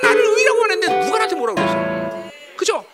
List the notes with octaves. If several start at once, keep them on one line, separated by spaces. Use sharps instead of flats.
G#4 A4 C5
G4 B4 F#5
E2 A2 G3 F4 C#5 E5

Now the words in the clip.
나를 의라고 하는데 누가 나한테 뭐라고 그랬어? 그죠?